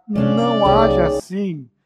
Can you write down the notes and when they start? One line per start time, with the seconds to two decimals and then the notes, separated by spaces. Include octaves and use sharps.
0.15 C3 F3 G3 C#4 D4 D5 F5
0.65 C2 G3 A#3 D#4 G#4 A4 C#5